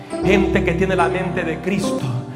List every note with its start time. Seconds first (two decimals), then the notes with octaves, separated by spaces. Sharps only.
0.13 E4
0.23 C2 C3 E3 F#4
1.84 C4 C5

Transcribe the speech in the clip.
gente que tiene la mente de Cristo,